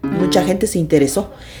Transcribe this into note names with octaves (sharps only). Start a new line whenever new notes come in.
C#3
G3
D3